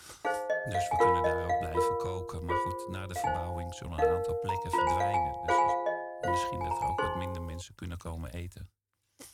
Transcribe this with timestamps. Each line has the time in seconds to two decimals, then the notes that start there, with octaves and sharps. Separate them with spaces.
0.25 D#4 G#4 C5 F5
0.50 D#5
0.75 F5
0.91 G#5
0.99 F4 A#4 F5
1.24 D#5
1.49 F5
1.75 F4 A#4
2.49 F4 G#4 C5
3.16 F5
3.24 D#4 C5 G#5
3.98 D#4 A#4 F5
4.49 A#5
4.73 F4 C5 A#5
4.87 G#5
5.00 F5
5.14 G#5
5.48 F4 G#4 C5 F5
5.58 G#5
5.69 F5
5.86 D#5
6.23 F4 C5 F5
6.61 G#5
6.71 A#5
6.82 G#5
6.98 D#4 G#4 C5 C6